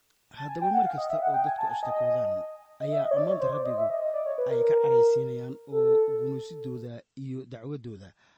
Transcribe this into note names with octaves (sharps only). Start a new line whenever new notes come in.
A5
G#5
G5
F#5
F5
D#5
E5
F#5
G5
G#5
A5
G#5
D#5
D#5
E5
D#5
C#5
D5
C#5
C5
D5
D#5
E5
D#5
D#5
D5
C#5
B4
A#4
A#4
A4